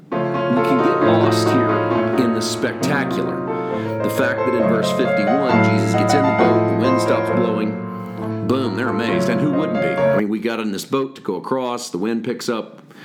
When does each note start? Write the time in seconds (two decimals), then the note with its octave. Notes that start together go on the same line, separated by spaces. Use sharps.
0.12 C#3 F3 A3 C#4 F4
0.34 C#4 F4
0.56 F4 A4
0.69 F4
0.79 D#4 F#4
1.01 A2 F3 A3 C#4 F4
1.23 D#4 F#4
1.46 D#4 F#4
1.69 C#4 F4
1.90 A#2 A3 C#4 F4
2.13 D#4 F#4
2.81 C3 F#3 A#3 D#4
2.95 D#4
3.07 F#4
3.10 C#4 F4
3.25 D#4 F#4
3.48 F4 A4
3.70 A2 A3 A4 C5
3.85 A#4 C#5
4.00 C5 D#5
4.15 A#4 C#5
4.38 A4 C5
4.54 C#5
4.59 C#3 F#3 A3 C5 D#5
4.83 C5 D#5
5.05 C#5 F5
5.27 D#5 F#5
5.49 A2 F#3 A3 F5 A5
5.94 D#5 F#5
6.09 D#5 F#5
6.24 F5 A5
6.39 A2 F3 A3 D#5 F#5
6.84 C5 D#5
7.06 A#4 C#5
7.28 A#2 F#3 A#3 A4 C5
8.18 A2 A3
8.63 F#4 A#4
8.86 F4 A4
9.07 C#3 F#3 A3 C#4 F4
9.53 C5 D#5
9.75 C#5 F5
9.97 C#3 A3 A#4 C#5